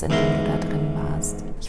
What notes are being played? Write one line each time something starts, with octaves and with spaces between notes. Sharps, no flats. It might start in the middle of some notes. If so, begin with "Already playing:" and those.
E2 G#2 E4 A#4 C6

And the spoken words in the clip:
in dem du da drin warst? Ich